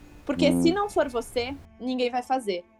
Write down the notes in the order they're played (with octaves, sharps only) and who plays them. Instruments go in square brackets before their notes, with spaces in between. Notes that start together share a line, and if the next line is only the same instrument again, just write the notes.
[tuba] F2